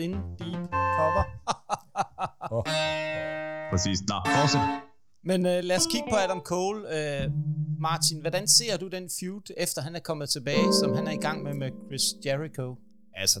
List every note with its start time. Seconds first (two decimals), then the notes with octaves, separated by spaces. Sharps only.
0.13 F2
0.41 A2
0.53 F3
0.72 F#2 C5 A5
2.65 D#3 D#4
4.25 C#3 A3 A4
5.78 E4
5.95 D4
6.07 B3
6.20 A4
7.19 D3 D#3
10.53 G3 A3 A#3 D#4 A#4 C5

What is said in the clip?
ind deep cover. Præcis. Nå, fortsæt. Men uh, lad os kigge på Adam Cole. Uh, Martin, hvordan ser du den feud, efter han er kommet tilbage, som han er i gang med med Chris Jericho? Altså,